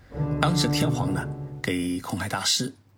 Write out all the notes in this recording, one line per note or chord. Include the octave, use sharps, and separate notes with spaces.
C#2 B2 D3
C#2 B2